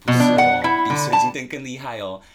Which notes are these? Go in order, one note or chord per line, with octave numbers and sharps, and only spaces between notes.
B2
D4
F#5
E4
D3
A5